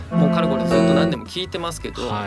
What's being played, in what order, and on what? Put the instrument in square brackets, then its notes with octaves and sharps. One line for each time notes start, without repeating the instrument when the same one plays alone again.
[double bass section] F3 [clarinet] A3
[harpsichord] A2 [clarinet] F#4 [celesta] A#4 C#5